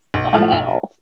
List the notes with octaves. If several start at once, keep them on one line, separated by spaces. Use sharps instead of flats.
B1
A2 F3 A3
B1